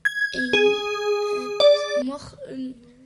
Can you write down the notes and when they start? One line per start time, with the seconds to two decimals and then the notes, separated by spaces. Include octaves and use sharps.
0.05 G#6
0.53 G#4
1.60 D5